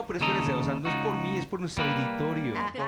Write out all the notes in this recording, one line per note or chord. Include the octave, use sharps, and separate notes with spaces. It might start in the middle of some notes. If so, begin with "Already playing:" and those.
D#2 C#3 A4 D#5 A#5
C#2 G#2 D#4 F#4
G3 A#3 B4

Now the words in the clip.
no, pero espérense, o sea, no es por mí, es por nuestro auditorio. Ajá.